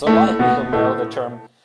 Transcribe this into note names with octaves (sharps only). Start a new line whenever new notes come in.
A2 A3
B2 B3
A2 A3